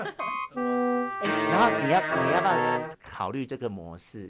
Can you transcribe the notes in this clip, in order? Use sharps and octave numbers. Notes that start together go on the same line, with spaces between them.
C6 C#6 D#6
B3 G4
A2 D#3
F2 E4 G4 C#5
B2 A4 A#4 C#5